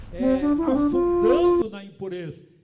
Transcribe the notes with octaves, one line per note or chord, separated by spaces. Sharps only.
B3
C4
D4
E4
C4
D4
F4